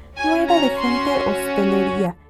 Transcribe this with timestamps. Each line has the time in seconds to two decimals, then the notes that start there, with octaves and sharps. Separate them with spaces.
0.17 C#4 F#4 G#5
0.48 A#5
0.78 C6